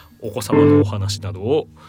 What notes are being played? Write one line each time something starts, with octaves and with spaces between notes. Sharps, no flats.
D3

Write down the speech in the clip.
お子様のお話などを、